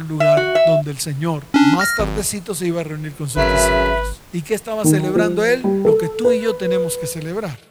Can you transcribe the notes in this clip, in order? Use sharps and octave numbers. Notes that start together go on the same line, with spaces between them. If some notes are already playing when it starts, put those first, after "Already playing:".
E5
F#4
E5
C#4 D4
F6 A#6
G#1
G#1 F#2 C#3 B4 E5
D#3
F3
G3
A4
B4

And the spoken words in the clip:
el lugar donde el Señor más tardecito se iba a reunir con sus discípulos. ¿Y qué estaba celebrando él? Lo que tú y yo tenemos que celebrar,